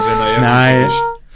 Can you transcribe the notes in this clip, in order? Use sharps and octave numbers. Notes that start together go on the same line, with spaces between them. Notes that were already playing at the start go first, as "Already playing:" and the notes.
Already playing: A4
A#4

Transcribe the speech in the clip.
wenn er Nein. ist.